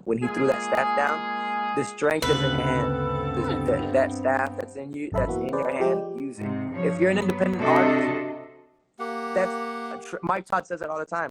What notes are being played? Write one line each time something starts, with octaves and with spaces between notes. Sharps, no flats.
G#3 A#3 F4 G#4
D2 G2 C#3 B3 C4 A4 B4
G#1 F#2 A4 E5 B5
E3 A#3 B3 F#4
C4 G#4 B4 C5 D5
F3 G3 G#3 G4
G#2 C3
G2 F3 C#5
F#3 B3
C3 D4 F#4 A4 D#5
A#3 G4 F#5